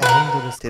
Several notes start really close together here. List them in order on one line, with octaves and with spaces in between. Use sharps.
B4 F#5 A#4